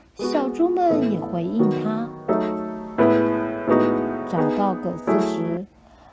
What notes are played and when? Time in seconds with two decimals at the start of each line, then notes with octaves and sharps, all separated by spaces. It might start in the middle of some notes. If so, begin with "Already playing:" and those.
0.19 G#3 B3 F#4
0.90 A2 E3 B3 E4 A4
1.59 D#3 F#3 B3 F#4
2.28 F#3 A3 D#4 A4 E5
2.98 A2 G#3 B3 E4 B4
3.67 A2 G#3 B3 D#4 F#4
4.37 B3 D#4 G#4
5.07 F#3 A3 E4 G#4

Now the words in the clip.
小猪们也回应他。找到葛斯时，